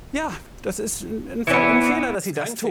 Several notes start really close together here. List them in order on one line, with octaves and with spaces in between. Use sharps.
E3 C#4 B3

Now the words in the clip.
Ja, das ist ein, ein, Fehler, dass sie das Kein tun.